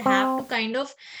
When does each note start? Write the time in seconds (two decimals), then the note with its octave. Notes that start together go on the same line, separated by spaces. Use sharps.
0.06 C4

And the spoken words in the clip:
have to kind of